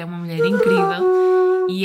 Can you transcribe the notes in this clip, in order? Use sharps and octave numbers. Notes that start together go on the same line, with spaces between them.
A#4
B4
A4
A#4
G4
F#4